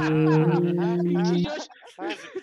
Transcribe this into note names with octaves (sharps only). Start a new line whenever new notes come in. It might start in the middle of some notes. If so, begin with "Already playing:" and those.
Already playing: D#3
F3